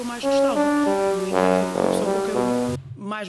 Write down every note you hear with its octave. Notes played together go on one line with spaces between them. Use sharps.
C#4
D4
G3
F#2
F#1
G3
B2